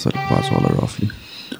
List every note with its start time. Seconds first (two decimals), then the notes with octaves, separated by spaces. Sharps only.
0.13 C#3 G4